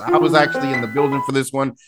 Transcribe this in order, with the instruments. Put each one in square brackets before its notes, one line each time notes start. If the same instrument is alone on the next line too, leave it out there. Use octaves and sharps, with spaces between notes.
[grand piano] F4
E3
F#6
C4
B6
G#4
B5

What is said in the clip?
I was actually in the building for this one,